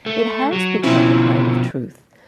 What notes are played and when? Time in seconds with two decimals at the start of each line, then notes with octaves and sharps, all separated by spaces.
0.06 A3
0.53 F#3
0.83 B2 F3 C4 C#4 E4